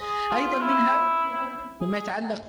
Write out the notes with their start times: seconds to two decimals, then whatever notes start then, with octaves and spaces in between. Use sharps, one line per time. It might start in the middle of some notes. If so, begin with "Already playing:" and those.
0.01 G#4
0.31 F4
0.61 E4
1.81 G#4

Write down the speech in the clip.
أيضا منها مما يتعلق